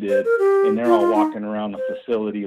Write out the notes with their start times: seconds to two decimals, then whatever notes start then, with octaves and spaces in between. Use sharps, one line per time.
0.09 C5
0.25 A#4
0.39 G4
0.85 F4
1.00 F4
1.15 D#4
1.77 C5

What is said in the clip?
did, and they're all walking around the facility